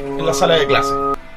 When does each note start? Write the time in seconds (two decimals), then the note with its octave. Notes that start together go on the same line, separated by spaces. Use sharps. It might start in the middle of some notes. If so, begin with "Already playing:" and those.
Already playing: C#3
0.10 B5
0.21 C#6
0.31 D#6
0.68 D#6